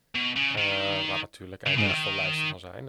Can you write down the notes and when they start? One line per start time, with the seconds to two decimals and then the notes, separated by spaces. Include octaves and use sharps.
0.15 B2
0.37 C#3
0.58 D#3
1.67 C#3
1.78 C#3
1.87 D#3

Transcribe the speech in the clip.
Uh, waar natuurlijk eindeloos ja. veel lijsten van zijn.